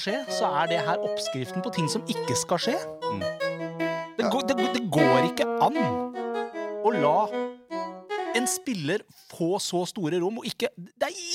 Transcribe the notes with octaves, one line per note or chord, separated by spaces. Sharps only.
D#5
F#3 D#5
G#3 E5
D#5
E5
F#3 C#5
B4
E3 A#4
A#4
B4
D#3 C#5
E3 B4
D#5
E3 C#5
E4
E4
F#3
F#4
B3 E4
A#3
B3 E4
A#3 F#4
G#4
G#3 E4
B3
B3
F#3 E4
G#4
F#4
E4
F#4